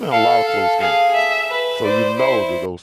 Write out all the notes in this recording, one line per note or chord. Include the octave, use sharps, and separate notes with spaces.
A4 F5
F5
G#4 F5
E5
B4
C5 D5
E4 C5